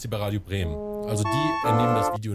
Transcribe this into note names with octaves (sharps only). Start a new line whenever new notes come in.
G#3
E4 A5 C#6
F3 B3 D4 A4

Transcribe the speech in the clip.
sie bei Radio Bremen. Also die nehmen das Video